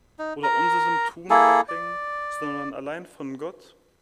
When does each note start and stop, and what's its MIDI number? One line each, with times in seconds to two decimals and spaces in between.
0.19 0.33 63
0.43 1.08 70
0.43 1.08 82
1.30 1.61 58
1.30 1.61 64
1.30 1.61 68
1.30 1.61 69
1.69 2.69 74